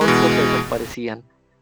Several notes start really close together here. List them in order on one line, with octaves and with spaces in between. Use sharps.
G#3 E3 B2